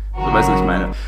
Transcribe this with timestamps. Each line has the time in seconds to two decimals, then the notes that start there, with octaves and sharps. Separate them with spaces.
0.17 D#2 C#3 F#3 F#4 A#4